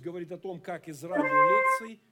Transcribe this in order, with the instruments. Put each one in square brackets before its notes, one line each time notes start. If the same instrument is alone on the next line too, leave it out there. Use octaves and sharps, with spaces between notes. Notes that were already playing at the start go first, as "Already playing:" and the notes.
[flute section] D5
D4
C5